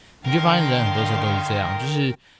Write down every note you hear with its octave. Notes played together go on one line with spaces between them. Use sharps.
D3 D#3 A#4 F5 G5 C6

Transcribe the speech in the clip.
你就发现人很多时候都是这样，就是。